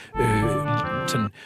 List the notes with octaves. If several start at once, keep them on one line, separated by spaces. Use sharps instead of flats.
F#1 A4
D3 D5
D4
F2 C4